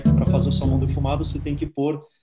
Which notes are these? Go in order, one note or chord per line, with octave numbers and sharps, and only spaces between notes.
D#2 D3 E3 A3
E2 A#2 D3 F#3
A1 F2 C#3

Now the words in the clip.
Que para fazer o salmão defumado você tem que pôr